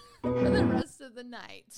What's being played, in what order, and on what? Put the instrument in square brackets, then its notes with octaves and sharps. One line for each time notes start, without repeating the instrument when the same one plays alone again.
[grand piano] B2 [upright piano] B3
[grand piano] F#2 [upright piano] B3
[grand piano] F#2
[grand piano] A2 [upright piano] B3